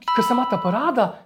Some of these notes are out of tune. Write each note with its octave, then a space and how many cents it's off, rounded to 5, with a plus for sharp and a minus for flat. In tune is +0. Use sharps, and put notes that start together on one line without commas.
B5 +0 E6 +0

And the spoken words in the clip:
ker se ima ta parada,